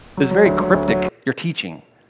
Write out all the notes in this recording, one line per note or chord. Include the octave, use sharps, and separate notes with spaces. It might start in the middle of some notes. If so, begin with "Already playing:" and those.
F#3
F#3
D2
F#3
D2
F#3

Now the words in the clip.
This is very cryptic, your teaching.